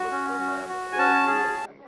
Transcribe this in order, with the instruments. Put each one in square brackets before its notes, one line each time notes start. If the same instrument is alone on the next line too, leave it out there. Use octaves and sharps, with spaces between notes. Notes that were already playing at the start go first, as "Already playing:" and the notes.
Already playing: [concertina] F#4
C#4
F#4
F#4
G#5
C#4 A5
G#4